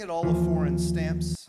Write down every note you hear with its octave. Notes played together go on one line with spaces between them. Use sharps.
D#2 E3 F3